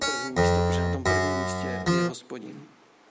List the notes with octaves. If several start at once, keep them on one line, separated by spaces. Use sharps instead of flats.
C#4
F2
F#2
F3